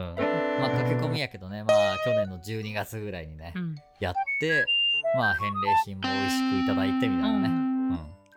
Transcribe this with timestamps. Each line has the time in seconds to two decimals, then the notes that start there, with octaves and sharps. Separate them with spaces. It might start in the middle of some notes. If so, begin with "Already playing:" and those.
0.17 C4 D4 A4 B4 E5
0.66 B2
1.69 D#5
4.15 G5
4.27 C#7
4.49 G#6
4.67 F7
5.04 E5
5.22 G6
5.40 C#6
5.54 D#6
5.66 A5
6.04 C4 G5